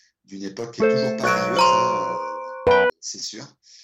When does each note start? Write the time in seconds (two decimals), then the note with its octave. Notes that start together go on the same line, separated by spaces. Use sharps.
0.80 A3 A4 C5
1.24 B1 F#3 C#6 F#6 D7
1.57 C5 A#5 C6
2.67 F#2 B4 G5